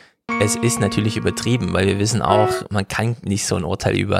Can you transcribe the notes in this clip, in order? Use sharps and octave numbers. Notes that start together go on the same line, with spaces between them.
A#3 C#6 C#7
F#4 E5